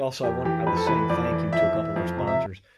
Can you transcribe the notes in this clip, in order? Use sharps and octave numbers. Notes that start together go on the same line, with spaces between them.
F2 G4
E3 G4
F2 B4
A4
E3 B4
F2 D5
E3
F2 E5
E3
F2
C3 F3
E5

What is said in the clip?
Also, I want I was saying thank you to a couple of our sponsors.